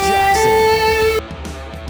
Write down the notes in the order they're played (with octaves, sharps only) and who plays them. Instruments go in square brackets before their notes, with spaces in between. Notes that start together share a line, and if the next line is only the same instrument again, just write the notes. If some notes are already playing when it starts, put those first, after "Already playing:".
Already playing: [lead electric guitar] G4
A4